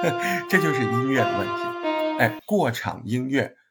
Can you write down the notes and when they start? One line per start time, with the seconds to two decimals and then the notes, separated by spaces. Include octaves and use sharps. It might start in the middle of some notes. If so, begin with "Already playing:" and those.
Already playing: F4
0.50 G4
1.16 F4
1.84 D#4